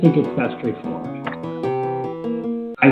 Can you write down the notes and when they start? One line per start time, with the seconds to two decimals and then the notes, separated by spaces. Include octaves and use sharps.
0.05 E3 F#4
0.24 E2
0.44 E2
0.64 E2
0.84 E2
1.04 C#3
1.24 E2
1.43 E3
1.63 C3 G4
1.83 E3
2.04 E3
2.24 A#3
2.43 A#3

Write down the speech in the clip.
think it's that straightforward. I